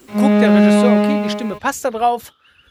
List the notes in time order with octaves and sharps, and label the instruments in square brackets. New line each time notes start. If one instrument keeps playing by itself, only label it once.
[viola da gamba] G#3